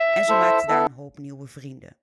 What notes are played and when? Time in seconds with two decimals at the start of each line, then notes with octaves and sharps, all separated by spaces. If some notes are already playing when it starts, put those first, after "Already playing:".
Already playing: E5
0.28 E4 A4 C5
0.68 B3 E4 A4